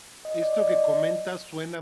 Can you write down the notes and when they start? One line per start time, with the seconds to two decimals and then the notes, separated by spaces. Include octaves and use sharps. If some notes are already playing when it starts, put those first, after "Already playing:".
0.25 D#5
0.35 D#5
0.42 D5
0.53 D#5
0.60 D5
0.72 D#5